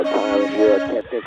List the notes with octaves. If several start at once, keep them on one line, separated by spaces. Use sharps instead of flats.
C#4 D#5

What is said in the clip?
of time in here. I can't think.